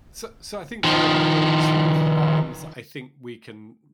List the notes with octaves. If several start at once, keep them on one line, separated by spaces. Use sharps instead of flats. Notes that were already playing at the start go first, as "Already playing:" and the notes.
D#3 F3